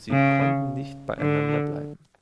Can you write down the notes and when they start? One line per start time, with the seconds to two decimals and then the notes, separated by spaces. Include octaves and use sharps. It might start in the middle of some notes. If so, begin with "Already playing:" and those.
0.11 C#3
1.20 D3